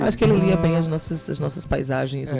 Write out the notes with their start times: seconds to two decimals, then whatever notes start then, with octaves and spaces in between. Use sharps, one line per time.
0.24 D3
0.31 F3
0.37 E3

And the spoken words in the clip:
Acho que ele lia bem as nossas, as nossas paisagens, o É.